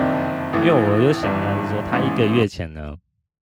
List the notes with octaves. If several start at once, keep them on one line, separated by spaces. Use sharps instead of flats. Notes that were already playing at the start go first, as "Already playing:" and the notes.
Already playing: F#1 F2 C3 D#3 D4
A1 A2 E3
G1 G2 E3 D4
A1 G#2 E3 C#4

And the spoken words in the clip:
因为我就想到是说，他一个月前呢，